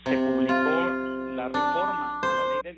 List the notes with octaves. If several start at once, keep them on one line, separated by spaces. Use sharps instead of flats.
C3
F4
D4
C5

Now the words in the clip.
se publicó la reforma a la ley del